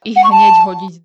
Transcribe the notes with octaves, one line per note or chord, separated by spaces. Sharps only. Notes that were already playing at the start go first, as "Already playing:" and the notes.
F#5
C#6
A5